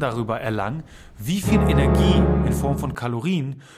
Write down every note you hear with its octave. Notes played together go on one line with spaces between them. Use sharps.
D2 F3 F#3 G#3